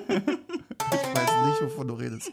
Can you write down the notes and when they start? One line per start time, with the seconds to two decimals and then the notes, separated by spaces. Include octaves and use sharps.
0.80 A4
0.92 C#4
1.04 C4
1.16 E4
1.27 A4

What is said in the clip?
Ich weiß nicht, wovon du redest.